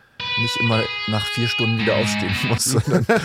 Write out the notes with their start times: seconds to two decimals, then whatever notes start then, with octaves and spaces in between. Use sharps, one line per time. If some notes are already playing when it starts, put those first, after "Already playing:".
0.20 B4
0.72 G#4
1.80 G#2
2.29 B2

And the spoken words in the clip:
nicht immer nach vier Stunden wieder aufstehen muss, sondern,